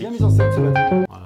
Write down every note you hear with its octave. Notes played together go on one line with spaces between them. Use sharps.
G#1
C5
C#3
G5
F#3